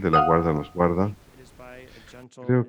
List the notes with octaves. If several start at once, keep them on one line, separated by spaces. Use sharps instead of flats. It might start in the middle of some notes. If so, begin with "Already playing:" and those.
F5 F#5 D#6